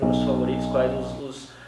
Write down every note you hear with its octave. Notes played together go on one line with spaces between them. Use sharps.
B1